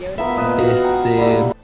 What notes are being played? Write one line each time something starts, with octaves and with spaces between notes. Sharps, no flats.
B3 F4 A#4 E5
A#2 B4 D#5
F#4 F5 F#5
G5 A#5
G3 A#3 E4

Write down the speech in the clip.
Este.